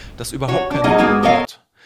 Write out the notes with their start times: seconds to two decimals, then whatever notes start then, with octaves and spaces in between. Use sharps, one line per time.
0.48 F#4 C#5
0.71 D4
0.84 F#3 A#3 B3 D#4 G#4 D#5
0.98 G#3 A#3 B3 F#4 G#4
1.23 B3 A4 A#4 C#5 D#5 F5